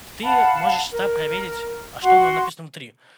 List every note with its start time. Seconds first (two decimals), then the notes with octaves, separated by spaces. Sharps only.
0.22 F5 F#5 A5 B5
0.91 A#4
2.02 F#4 F#5 C6